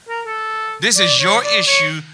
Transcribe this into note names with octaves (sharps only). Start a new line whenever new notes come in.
A#4
A4
D5
C#5
D5
C#5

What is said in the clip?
This is your issue.